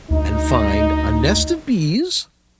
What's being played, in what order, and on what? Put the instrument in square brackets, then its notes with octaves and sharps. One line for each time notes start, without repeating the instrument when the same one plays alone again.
[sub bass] D2 [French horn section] D#4